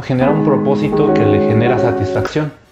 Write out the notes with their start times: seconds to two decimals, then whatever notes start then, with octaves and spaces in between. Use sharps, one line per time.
0.21 B3
0.27 D#3 G#3
0.92 D#3 G#3
1.07 C#4 F#4
1.66 C#4 F#4
1.77 C#4 F#4